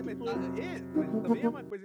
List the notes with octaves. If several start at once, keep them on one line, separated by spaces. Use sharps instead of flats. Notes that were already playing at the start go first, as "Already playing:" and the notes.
Already playing: F2 C3 F#3
F2 C3 F#3
C3 D#3 F#3 D#4
A3
A#3
A#3